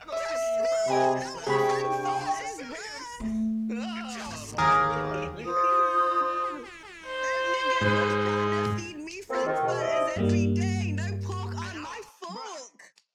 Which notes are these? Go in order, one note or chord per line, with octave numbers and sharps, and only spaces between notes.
E5
C3 D#5 G#5 B5
C3 D4 G#4 G5 B5 C#6
A3
G#1
D#2 G#4 A#4 A6
F4 C5 D#6
C5
G#2
A#3 C4 F4 A4
D#3
G#2 B2
F3 G3 C4 E4 D5 D#5
G2 G3 A#3